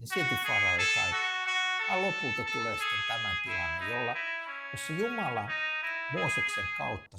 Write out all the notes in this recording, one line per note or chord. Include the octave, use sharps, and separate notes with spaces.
F#4
G#4
A4
F#4
F#4
A4
A4
G#4
E4
D#4
E4
C#4
D#4
E4
G#4
G#4